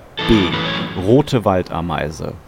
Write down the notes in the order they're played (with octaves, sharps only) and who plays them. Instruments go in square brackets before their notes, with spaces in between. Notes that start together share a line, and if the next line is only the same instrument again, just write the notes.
[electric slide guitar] F#2 E3 B3 A4
F#2 E3 A3 C#4 B4
C#5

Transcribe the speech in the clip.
B. Rote Waldameise.